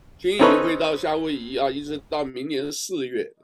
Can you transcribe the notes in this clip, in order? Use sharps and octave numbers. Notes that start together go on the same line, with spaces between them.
C4 C#4 D#4 A4 B4 C#5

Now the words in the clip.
鲸鱼会到夏威夷啊，一直到明年四月。